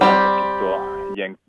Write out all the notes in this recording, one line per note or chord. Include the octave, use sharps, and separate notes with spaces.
G3 C4 G4